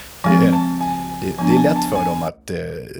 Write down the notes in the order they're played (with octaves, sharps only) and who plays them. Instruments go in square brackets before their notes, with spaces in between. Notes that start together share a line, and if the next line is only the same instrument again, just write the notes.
[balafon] F3 G#3 C4 [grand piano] G#5
[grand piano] A5
G#5
[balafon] F3 B3 D4 [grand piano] G#5
[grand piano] A5
G#5
A5
G#5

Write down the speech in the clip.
det, är, det, det är lätt för dem att eh,